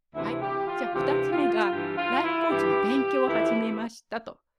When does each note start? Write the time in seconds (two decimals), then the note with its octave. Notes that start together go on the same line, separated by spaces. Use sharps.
0.15 D2 C3 E3 E4
0.41 G4
0.67 F4
0.93 D2 C3 E3 G4
1.32 F4
1.71 G2 E3 G4
1.98 F4
2.24 E4
2.49 G2 E3 G4
3.27 F2 E3 E4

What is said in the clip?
はい。じゃあ2つ目が、ライフコーチの勉強を始めましたと